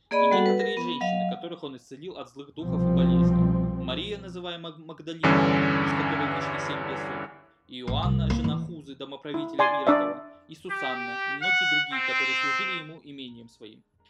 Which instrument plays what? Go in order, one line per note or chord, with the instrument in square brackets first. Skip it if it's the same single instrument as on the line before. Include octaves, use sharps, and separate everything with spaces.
[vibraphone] A#3 G#4 D5 D#5 B5
G3 B3 F#4 A4 F#5
B4
A#4
B3
F#3 D#5 F5
[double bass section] C2 B2 F3 C4
[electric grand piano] E2 G2 D3 E3 C#4
[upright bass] A1
C2
A#3
E3
[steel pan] E4
D5 G#5 C6
D4 D5 E5
[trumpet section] G4
F#5
C4